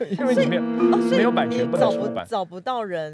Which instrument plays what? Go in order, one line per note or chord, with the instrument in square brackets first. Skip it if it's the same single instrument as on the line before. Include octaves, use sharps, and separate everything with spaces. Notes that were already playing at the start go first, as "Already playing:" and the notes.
[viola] E3 A#3 [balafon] B3
[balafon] B3 F4
A4 C5 D5